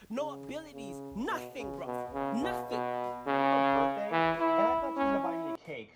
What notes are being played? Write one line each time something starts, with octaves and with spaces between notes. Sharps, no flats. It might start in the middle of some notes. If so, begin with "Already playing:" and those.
C#3
C#3
B2
C#3
B2
C#3
B2
B2
C#3
E3
E4
C#4
E4